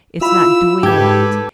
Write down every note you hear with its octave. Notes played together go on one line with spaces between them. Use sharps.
E4 F4 B5 E6
G#2 G4 A4 B4 D6 G#6